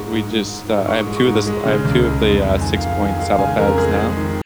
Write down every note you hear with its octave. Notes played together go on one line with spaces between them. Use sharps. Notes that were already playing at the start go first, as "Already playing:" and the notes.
Already playing: G#2 G#3 C#6
G#2
G#2
G#2
G#2
G#2 C#6
G#3
C#6
G#2
G#3
C#3
C#2
G#3
F2
F2
D#3 G#5
G#2 F5
F5
D#3
G#5
G#3 F5
C#3 G#5
F2 A#4
G#3 G#4
G#3
D#3